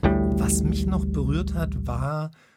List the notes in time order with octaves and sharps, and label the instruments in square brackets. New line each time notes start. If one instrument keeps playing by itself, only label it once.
[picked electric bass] A1 D2 A2 G3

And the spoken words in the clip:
Was mich noch berührt hat, war,